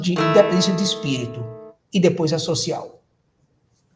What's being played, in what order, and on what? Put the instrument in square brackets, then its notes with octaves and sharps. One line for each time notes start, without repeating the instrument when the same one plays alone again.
[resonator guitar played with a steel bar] D#3 A3 E4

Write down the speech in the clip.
de independência de espírito e depois a social.